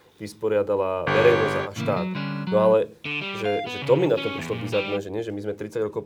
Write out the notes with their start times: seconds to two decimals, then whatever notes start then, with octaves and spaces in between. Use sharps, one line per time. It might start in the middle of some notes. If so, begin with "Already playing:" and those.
1.07 G1 G4 C#5
1.76 A2 C#3 E3 A#3
1.97 F#3
2.15 D3 G3 C#4 D4
2.47 F#3
3.05 D3
3.21 G3
3.45 F5
3.66 B3
3.82 C#3
4.17 C#4
4.38 E2
4.51 A#2
4.72 G3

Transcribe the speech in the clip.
vysporiadala verejnosť a štát. No ale že, že to mi na tom prišlo bizarné, že nie, že my sme 30 rokov